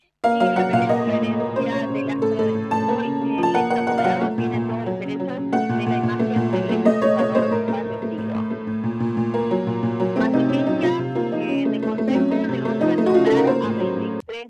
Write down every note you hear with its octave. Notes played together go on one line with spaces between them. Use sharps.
A#3 F5
F#3 F5
F#3 F#5
A#2 F5
A#3 D#5
A2
A2
A#3
C#3 C5
C#3 C#5
C#3
C#3
A2 A4
A2 A4
A2
A2 A5
A#3
C#3
C#3
F3
A5
A#3 F#5
A#3 F#5
A#3 F#5
F5
F#3 F#5
A3
A#2
A#2
A#2
F#3
C#3
F#3
C#3
A3 F#5
A#2
A#2
A#2
A3
A#2
F#3
A3
A3 D#5
A3 C#5
A3 C#5
A3 C5
A2 A#4
A3
A2
A3
A2
A2
A3
A2
A#2
A#2
A#2
A#3
F#3
A#2
A#2
F#3
A3 C4
C3 D#4
C3 C#4
F#3 D#4
C3 F4
C3
A#3 F4
F3 D#4
C#3 C#4
A3
A3
A3
C4
F#3 C#4
A3
C3
A3
F3 D#4
A3
F#4
C#3 F4
C#3 A4
A#4
A#3 C5
A2
F#3
A2